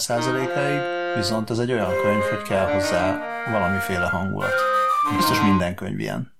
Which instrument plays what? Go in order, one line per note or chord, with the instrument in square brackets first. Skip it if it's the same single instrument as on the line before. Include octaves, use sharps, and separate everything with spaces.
[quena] G#4
[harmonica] D#3 [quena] A#4
[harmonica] F3
F3
[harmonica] G3 [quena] C5
[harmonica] G#3
[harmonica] A#3 [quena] D5
[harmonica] D3 D4
D#3 D#4
D3 D4
[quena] F5
[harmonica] A#3 [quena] D#5
[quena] F5
G5
F6
[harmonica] C4 [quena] F6
[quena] D#6
D#6
D6
[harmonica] D3 [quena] C6
[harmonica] F3
D#3
D3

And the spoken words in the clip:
áig, viszont ez egy olyan könyv, hogy kell hozzá valamiféle hangulat. Biztos minden könyv ilyen.